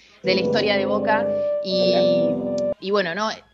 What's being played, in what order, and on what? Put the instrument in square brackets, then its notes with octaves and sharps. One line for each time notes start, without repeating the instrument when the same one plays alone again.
[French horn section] G2 D3 G#3 C4 B4
C5
D5
F2 C3 G3 B3 D5
D5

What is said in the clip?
de la historia de Boca y, bueno, ¿no?